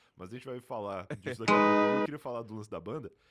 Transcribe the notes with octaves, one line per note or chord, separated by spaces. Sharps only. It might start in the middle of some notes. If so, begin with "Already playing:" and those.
G#3 D#4 B4